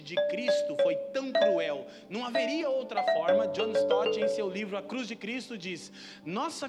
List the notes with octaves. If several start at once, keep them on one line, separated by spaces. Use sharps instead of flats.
D5
D5
C#5
E5
D5
E5
F#5
E5
C#5
A4
C#5
B4
A4
C#5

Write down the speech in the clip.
de Cristo foi tão cruel. Não haveria outra forma. John Stott, em seu livro A Cruz de Cristo, diz: Nossa